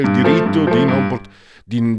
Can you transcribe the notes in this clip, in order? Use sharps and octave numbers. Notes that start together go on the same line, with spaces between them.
G2
F3 A3
G2
F3 A3
G2